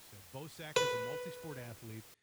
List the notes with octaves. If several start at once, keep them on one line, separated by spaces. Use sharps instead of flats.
B4